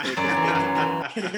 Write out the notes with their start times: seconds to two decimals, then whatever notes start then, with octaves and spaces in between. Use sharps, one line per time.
0.17 F#2 D5
0.37 E3
0.55 F#2
0.75 E3